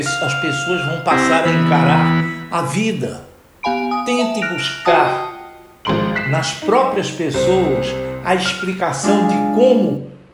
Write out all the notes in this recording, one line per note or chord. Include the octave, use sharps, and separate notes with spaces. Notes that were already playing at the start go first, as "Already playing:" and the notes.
F5
C4 E4 G4 A#5
E3 B3 B5
B3 G4 F5 G#5 B5 D7
G#5 D#6
E5 A5
F6 F#6 A#6 D7 F7
F4 F#4 D#5 F#5 A5 D#6
G5
G#1 F3 G#3 C6 D7 F#7
F#6 B6 C7 E7
D#4
C2 C4 C5
F6
G#3 D4 F4 G#4 F5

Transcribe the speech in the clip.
as pessoas vão passar a encarar a vida. Tente buscar nas próprias pessoas a explicação de como